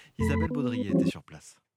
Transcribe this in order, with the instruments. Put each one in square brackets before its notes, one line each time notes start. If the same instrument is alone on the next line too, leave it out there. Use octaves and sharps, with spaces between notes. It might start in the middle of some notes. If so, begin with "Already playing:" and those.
[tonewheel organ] F2 A3 B5
B3
E3 F3 G3 C4 C#4